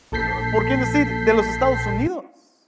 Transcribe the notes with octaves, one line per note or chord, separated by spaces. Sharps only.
A#1 A4 A5 G6 B6 C7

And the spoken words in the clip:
por qué decir, de los Estados Unidos.